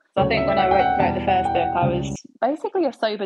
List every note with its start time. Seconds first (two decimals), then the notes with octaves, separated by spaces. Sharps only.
0.17 D2 C#3 F#3 A3 C#5
0.37 E5
0.49 E5
0.58 F#5
0.71 G5
0.79 F#5
0.99 E2 B2 G3 A5
1.28 F#5
1.45 G5
1.55 F#5
1.82 C#2 C#3 G3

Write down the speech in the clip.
So I think when I wrote, wrote the first book, I was basically a sober